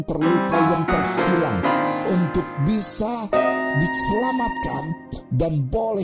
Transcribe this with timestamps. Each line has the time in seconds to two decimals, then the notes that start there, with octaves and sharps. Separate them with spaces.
0.21 E3 G3 C4
0.51 F#2 E4 F4 G#5 C#6
0.88 A1 A#2 F#3 F#5 D#6
1.17 D3 F3 A#3 E4 F4 C5
1.63 A#2 D#3 C4 D4 F4 B5
3.33 D2 C4 F#4 D#5 E5 A#5